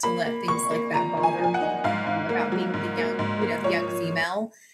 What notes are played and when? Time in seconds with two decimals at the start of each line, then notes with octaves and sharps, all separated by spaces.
0.03 A#3 B5
0.26 A#3
0.48 A#3 C#6
0.71 A#3
0.94 F3 A#5
1.17 F3
1.23 G#5
1.38 F3
1.44 G#5
1.54 F#5
1.61 D#4
1.84 G#2 F5
2.07 G#2
2.29 A#3
2.52 F#3
2.74 G#2
2.97 A#3
3.19 G#2
3.42 A#3
3.64 F3 C#5
3.88 F3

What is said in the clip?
to let things like that bother me um, about being the young you know the young female.